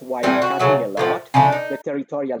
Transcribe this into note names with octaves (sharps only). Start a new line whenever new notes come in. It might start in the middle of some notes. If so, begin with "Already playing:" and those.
A2 E3 G3 C4
F#4
C#3 F#3 A3
A2 F3 A3
C#3 F3 A3 D4
D#4